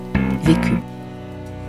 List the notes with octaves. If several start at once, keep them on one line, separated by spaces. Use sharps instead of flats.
C2
A#1